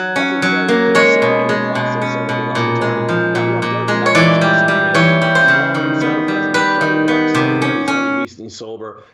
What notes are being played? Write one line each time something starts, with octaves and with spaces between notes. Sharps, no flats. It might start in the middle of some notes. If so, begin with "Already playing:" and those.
Already playing: F#3
C#4
F#3
A#3
G#3 C#5
B2
G#3
B2
C#4
B2
A#2
G#3
F3
A#2
A#2
G#3
C#5
E3 D5
G3
G3
E3 C#5
G3
C5
C#3
D#3
B3
G3
G3 B4
D#3
B3
C3
C#4
C#4